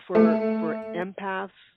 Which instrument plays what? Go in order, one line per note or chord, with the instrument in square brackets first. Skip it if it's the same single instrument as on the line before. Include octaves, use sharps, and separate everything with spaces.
[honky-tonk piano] A3